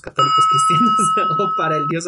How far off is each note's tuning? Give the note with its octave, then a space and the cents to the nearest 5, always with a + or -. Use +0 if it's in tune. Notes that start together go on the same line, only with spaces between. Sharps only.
E6 -35